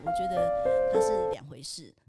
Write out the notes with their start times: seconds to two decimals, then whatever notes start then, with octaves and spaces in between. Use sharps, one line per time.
0.06 F5
0.37 D5
0.65 C5
0.94 A4